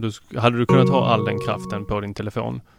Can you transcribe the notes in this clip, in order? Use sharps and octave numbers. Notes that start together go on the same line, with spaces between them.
C3 F#3 A#4 C#6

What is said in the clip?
Du, hade du kunnat ha all den kraften på din telefon